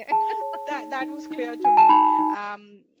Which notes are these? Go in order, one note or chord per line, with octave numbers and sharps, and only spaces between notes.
G#4 A5
C#5
D#4
D#4
D#4
F#4 G#5
A5
D#4 B5
D#4